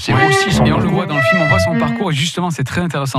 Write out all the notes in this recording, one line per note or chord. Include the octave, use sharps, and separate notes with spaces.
G4
D2
G3
E5
A#3